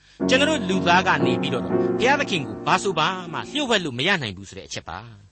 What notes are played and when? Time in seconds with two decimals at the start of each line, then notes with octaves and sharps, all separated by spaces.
0.20 F#1 F#2 F#3
0.70 F#1 F#2 F#3
1.19 A#1 A#2 F#3 C4 F#4
1.69 A#1 A#2 F#3 C4 F#4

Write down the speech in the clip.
ကျွန်တော်လူသားကနေပြီးတော့ဘုရားသခင်ကိုဘာဆိုဘာမှလျှို့ဝှက်လို့မရနိုင်ဘူးဆိုတဲ့အချက်ပါ